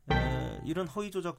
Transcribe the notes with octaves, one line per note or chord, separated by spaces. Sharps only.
B1 D#3 A4 G5 B6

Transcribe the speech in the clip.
에, 이런 허위 조작